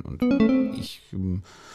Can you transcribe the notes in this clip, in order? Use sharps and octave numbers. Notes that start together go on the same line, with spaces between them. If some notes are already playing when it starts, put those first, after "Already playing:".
B3
C#4
A3
C4